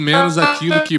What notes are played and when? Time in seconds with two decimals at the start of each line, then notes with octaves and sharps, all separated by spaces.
0.13 C#4
0.42 D4
0.71 D#4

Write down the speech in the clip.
menos aquilo que